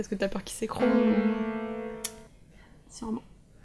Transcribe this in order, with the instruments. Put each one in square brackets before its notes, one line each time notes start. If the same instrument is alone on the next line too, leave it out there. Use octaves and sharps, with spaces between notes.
[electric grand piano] A3 A#3 B4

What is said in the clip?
est-ce que t'as peur qu'il s'écroule ou Sûrement.